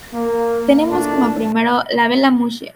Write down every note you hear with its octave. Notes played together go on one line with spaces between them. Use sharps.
A#3
E2 A#2 A3 D4